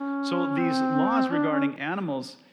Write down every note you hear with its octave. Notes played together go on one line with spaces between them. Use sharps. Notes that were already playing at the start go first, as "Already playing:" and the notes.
Already playing: C#4
C4
D4
C#4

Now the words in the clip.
So these laws regarding animals,